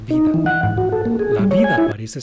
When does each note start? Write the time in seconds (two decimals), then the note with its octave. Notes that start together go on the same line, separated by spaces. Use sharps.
0.10 D#4
0.34 E3
0.46 F#5
0.63 G#2
0.78 F#4
0.92 A4
1.05 A#3
1.19 G#4
1.39 G3
1.51 C#5
1.64 G#5
1.78 E4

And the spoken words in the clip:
vida. La vida parece